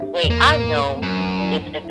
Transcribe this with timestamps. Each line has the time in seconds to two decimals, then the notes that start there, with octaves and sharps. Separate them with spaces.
0.30 A#3
1.02 F#2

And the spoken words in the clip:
weight. I know if if